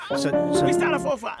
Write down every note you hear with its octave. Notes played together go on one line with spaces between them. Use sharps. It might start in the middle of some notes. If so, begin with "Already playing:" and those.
C#3 C#4 C#5
F3 D4 D5
C#2 F4 F5
F3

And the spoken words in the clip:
Så, så, Vi starter forfra.